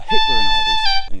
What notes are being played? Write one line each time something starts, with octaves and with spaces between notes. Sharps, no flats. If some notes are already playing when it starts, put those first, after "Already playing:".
A5
G5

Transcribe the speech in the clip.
Hitler and all these and,